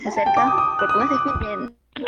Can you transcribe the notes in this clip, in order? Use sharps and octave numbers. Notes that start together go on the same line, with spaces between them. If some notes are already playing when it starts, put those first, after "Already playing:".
A5
G5
D6
D#6
D#6
F#6
D#6
D6
D#6
D#6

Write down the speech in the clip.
se acerca, porque como ese fin de